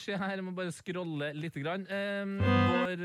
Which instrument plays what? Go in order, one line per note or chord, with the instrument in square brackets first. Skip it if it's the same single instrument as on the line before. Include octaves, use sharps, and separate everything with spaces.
[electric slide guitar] G2 [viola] B3 C5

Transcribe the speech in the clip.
se her, jeg må bare scrolle litt. Grann. Uh, vår